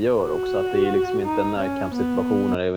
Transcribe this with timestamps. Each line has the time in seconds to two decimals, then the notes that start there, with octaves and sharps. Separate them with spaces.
0.22 F#4
1.25 D#4
1.59 C#4
1.95 B3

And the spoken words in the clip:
gör också. Att det är liksom inte en närkampssituation eller